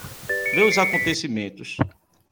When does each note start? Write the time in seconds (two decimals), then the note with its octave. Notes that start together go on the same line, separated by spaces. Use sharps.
0.29 G4 B4 D5 A6
0.46 C#7
0.53 D7
0.61 C#7
0.72 C7
0.82 C#7
0.94 B6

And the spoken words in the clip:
ver os acontecimentos,